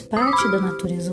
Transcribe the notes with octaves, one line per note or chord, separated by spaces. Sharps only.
D#6
E6
D6
B5
F6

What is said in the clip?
parte da natureza